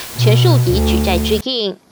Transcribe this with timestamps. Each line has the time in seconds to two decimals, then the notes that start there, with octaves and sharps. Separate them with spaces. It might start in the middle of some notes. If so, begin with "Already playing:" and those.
0.13 B2
0.70 D2